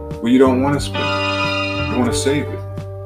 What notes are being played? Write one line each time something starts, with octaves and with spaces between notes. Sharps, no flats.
D4 B5 D#6 F6
A4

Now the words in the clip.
Well, you don't want to spend it. You want to save it.